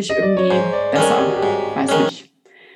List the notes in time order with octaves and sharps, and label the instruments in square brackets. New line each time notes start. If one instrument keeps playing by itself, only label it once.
[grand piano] D#5
D5
C#5
[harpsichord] G#2 [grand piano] C5
[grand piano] D5
[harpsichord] D#3 G#3 C#4 [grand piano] C#5
[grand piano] G4
F#4
G4
[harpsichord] G#2
D#3 G#3 C#4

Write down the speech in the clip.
ich irgendwie besser. Weiß nicht.